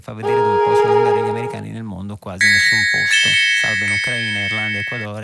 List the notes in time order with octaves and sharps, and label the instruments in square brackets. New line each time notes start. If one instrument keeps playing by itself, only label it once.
[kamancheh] G#4 A#4
[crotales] G#6 A#6 B6 C#7
A#6 B6
A6 C#7 E7 G7
C#7
C#7